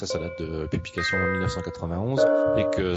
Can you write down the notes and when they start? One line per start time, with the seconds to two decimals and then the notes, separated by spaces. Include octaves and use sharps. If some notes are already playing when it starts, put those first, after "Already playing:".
0.10 C5
0.98 D#6 G6 G#6 A#6 C7
1.13 B4
2.17 D4 A#4 C5 C#5 D#5 F#6